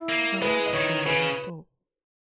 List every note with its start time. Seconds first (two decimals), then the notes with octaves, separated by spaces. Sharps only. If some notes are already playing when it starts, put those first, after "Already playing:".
Already playing: E4
0.09 A#3
0.42 G#3 B4
0.66 D#5
0.74 D#3 C#5
1.06 C#3 B4